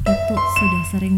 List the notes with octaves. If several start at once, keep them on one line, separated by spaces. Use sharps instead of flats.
E5
C6
E7